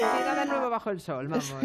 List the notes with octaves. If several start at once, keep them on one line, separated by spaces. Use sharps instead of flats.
A#3 C#4 E4 D#5 F#5
A#3 C#4 E4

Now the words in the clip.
nada nuevo bajo el sol, vamos.